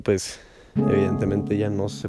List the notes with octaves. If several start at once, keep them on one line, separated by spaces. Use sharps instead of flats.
C#3 G#3 A3 B3 C#4 G#4